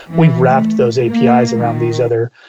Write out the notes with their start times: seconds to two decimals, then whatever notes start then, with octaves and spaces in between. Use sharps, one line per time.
0.10 E3
0.46 A3
1.07 A#3
1.58 D#3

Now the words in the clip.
we wrapped those APIs around these other